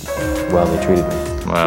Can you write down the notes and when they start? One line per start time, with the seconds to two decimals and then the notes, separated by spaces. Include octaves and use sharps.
0.08 C#5
0.16 D#3 C5
0.37 C#5
0.48 G3
0.57 F5
0.77 F4 D#5
1.07 F4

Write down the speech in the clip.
well they treated me. Wow.